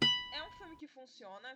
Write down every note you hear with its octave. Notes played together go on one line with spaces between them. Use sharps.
B5